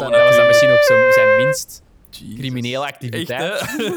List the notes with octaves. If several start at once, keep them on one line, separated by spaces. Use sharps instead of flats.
D5
C5